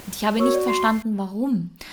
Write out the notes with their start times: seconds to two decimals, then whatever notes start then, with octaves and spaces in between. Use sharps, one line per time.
0.39 F#4 A#4 C#5 C#6 E6
0.54 D5
0.68 C6 C7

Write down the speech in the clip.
Und ich habe nicht verstanden, warum.